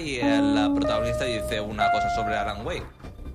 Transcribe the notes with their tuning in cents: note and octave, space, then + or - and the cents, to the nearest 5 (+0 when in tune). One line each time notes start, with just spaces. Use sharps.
C#4 +35
D#5 -25
F5 +0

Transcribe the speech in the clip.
y el protagonista dice una cosa sobre Alan Wake.